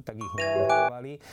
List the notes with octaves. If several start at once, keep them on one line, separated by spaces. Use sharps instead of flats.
C#6
E3 G#6 A#6 D#7 F7
G4 C#5
G5 G#5 D6 F#6 D7